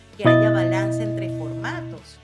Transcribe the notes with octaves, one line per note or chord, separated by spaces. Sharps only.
B2 E4 D#5 A6